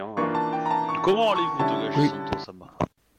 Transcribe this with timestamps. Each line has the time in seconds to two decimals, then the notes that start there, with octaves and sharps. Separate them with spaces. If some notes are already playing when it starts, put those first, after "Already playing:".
0.17 E3 A#3 D4 F4 C#6
0.35 A5
0.53 G5
0.66 A#5
0.71 A5
0.89 C#6
1.36 C#6
1.59 D3 G3 C#4 E4 A5
1.95 A5